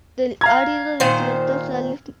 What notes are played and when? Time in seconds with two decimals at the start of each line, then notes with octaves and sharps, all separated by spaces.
0.41 F5 A#5 G#6
1.00 A#2 D#3 C5